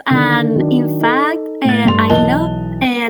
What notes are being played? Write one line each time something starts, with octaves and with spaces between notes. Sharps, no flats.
D3 D#3 D4
D#3 F#3 D4
D#4 A4
A2 A6
G2 A3 C6 F7
B1 E3 D#5 A5 F#6 G7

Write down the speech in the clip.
and in fact, uh, I love uh,